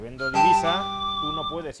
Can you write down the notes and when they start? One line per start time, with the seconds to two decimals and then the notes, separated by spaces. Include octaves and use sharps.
0.19 F6
0.34 G2 G4 G5 A5
0.65 D6